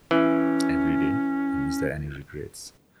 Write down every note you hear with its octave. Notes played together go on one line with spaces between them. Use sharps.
E3 C#4